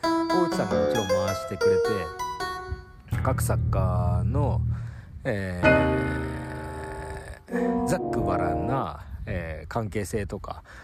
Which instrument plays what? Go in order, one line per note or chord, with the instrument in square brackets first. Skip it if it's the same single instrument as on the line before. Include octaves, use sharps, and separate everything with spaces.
[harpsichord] E4
E4
F#3
D2
G#5
C5
E5
A#4
F#4
B5
F#4
[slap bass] D#1 F2 A2
[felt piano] D#2 C3 D#5 F#6 C7 D#7
[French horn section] F#3 A#3 B3
A#2 C#3 D#4 F4